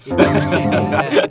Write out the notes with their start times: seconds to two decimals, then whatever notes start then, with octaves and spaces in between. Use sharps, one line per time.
0.10 F2
0.19 G2
0.64 G#2